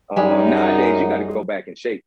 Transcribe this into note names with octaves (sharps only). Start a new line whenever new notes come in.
F#2 G3 G#3 D#4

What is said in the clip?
Um, nowadays, you got to go back in shape.